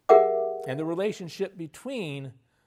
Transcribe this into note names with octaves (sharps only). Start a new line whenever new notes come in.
G4 G#4 A#4 E5 F#5 D6